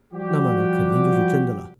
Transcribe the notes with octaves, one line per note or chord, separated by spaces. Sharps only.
F3 G3 F#4 G4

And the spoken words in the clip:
那么呢，肯定就是真的了。